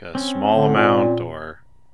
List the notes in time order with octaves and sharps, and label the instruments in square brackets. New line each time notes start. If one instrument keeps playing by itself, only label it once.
[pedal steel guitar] C4 C#4
[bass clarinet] D3
A#2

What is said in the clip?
a small amount or